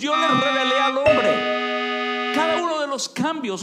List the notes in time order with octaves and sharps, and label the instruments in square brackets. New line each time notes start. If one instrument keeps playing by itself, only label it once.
[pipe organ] C4 D6 D#6
[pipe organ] B3 G#4 [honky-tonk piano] D#5 E7